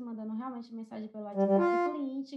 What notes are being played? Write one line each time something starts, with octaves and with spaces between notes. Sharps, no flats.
G3
G3
F4